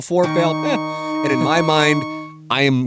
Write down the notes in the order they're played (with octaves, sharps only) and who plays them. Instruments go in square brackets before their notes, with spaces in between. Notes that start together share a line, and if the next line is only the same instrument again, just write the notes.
[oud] D#3 D5 [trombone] D#4 [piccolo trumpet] C#6